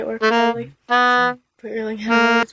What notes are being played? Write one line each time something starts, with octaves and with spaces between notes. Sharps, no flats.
A3
A#3
B3
A#3